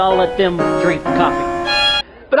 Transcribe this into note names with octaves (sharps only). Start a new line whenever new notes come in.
B4 F#5 G#5
D#3 F#3 G#3 C#5
G#1 C4 C#4 F4
D5 G#5 F6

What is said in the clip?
I'll let them drink the coffee. But